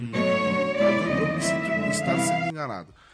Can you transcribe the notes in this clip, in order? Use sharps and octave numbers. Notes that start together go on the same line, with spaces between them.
B2 F#3 A3 C#5
F#2 D3 F#3
B2 G#3 B3 E4 D5
D#2 C#3 F3 A3 C4 D#5
D#3 F#3 A3 C4 E4 E5
F#2 D3 F3 G#3
C3 E3 G3 B3 E4 F5